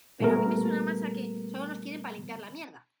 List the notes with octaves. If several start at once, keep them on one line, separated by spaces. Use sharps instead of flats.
A#2 G3 A3 B3 A#4